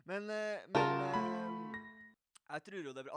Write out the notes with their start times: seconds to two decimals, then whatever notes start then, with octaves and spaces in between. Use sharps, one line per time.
0.75 C#3 F4 F#4 A#4 A5
1.14 A3 B5
1.74 A#6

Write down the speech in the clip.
Men, eh, men jeg tror jo det er bra.